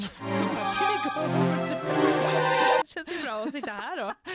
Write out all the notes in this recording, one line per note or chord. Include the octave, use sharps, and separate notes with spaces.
A2 G3 C#4 A#5 C6 D7
G5 G#5 D6 D#6
C3 F3
E5
D#3 D4 F#4 G4 C5 G#6
B4 C5 G5 A5 A#5